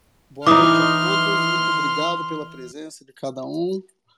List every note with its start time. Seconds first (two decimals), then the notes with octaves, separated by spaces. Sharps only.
0.47 E3 D#4 C6 D6 D#6 F6